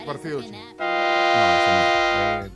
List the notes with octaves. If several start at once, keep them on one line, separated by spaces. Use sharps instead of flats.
F4 B4 D#5 F5 G5